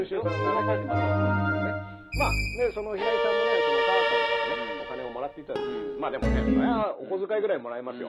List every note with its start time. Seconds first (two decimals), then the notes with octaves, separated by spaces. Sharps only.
0.22 G#2 C5
0.88 G2 D#4 F5
2.12 G#1 D7 D#7
2.99 A#4 D5
5.56 G#4
6.22 B1 C#3 A3 B3 C#5 B6
6.47 G#3 C4